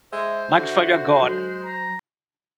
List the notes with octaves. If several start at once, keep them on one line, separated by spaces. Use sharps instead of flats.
G#3 C5 E5
D3 F#4
F#3 G#3
A#5